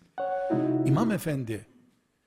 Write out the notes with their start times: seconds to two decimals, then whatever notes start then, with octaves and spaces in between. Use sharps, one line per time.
0.18 C#5 F#5
0.50 C3 G#3 D#4 E4 F#4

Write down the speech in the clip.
İmam efendi